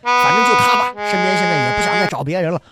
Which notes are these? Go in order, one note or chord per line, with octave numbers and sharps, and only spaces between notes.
B3
G#3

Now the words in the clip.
反正就他吧，身边现在也不想再找别人了。